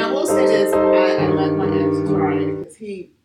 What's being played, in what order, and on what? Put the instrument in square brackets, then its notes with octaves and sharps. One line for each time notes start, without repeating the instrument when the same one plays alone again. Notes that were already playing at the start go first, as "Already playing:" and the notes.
Already playing: [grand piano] G3 D#4
G3 D#4 A4 C5
G3 D#4 A4 C5
G2 D#3 G3
G2 D#3 G3
G2 D#3 G3